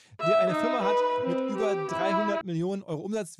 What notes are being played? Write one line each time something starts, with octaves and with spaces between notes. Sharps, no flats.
E5
D#4
B4
C4
G4
E4